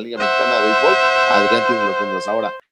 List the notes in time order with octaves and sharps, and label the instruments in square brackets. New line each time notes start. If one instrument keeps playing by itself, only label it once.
[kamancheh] C5 [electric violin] E5 F#5